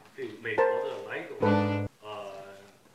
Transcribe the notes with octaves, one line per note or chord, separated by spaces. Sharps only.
A#4 C5 A5
G#2 D4 A4 B4